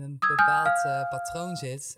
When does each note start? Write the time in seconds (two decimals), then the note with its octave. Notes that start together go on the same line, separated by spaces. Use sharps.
0.22 D#6 E6 G#6
0.39 G#5 D#6 F6 G6
0.66 F5 F6